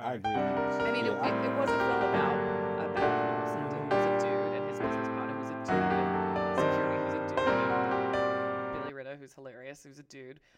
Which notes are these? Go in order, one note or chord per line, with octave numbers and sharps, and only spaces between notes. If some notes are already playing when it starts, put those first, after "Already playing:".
G5
C3 G3 D4 F#5
A#4
A#4
A2 G3 C4
A#4
G4
F#4
G4
G2 D3 F#3 A#3 D4
G4
A#2 A3 D4 F#4
A#2 G3 D4 G4
A2 A3 C4
F#2 D#3 F#3 A#3 F#4
F#4
G4
A4
D5
G2 D#3 G3 C4 C5
C5
A#2 G3 C4 A#4
F#4
G4
D5